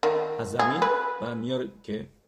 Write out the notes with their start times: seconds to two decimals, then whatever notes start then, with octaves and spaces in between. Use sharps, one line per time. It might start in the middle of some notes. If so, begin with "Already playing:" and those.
0.03 D#3
0.59 G#4
0.82 B4